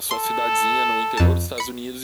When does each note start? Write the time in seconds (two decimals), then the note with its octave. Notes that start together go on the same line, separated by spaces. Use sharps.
0.11 A4 C6
1.17 F2 A5
1.58 B5 C#7